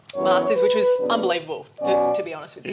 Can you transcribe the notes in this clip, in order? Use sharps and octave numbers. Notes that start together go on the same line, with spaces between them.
F#2 E3 B3 C#5
B4
C#3 F#3 B3 D4 B4
B2 F#3 C#4 D5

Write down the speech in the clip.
Masters, which was unbelievable, to, to be honest with you.